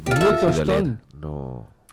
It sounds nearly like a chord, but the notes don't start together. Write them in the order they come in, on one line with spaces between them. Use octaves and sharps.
G4 F4 A4 E5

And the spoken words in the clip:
Me Menudo. No.